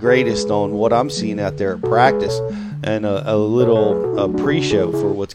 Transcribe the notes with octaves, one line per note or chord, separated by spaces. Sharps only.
D3 G#4 B4
G#3
D3
G#3
D3
F#3 A3
D3
F#3 A3
B2 F#4 A4
G#3 G#4 B4
B2 A4 C#5
G#3
D3
A3
D3
A3
B2 A4 C#5
A4 C#5
F#3 A3
G#4 B4
B2 F#4 A4
E4
D4 F#4
F#3 A3
D4 F#4
G#4
C#3 D4 F#4
E3 G#3 E4 G#4
C#3 E4 G#4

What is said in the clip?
greatest on what I'm seeing out there at practice, and a, a little uh, pre-show for what's